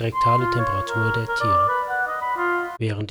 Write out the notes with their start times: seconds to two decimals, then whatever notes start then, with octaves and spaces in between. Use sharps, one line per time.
0.15 C6
0.39 F4
0.58 C#5
0.88 A#4
1.28 A#4
1.40 D5
1.68 B4
1.89 F#5
2.07 D#5
2.21 B5
2.37 F4